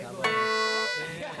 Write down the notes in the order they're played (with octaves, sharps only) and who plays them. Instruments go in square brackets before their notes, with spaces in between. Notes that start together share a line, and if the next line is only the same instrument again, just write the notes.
[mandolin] A3 C#6 [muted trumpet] B4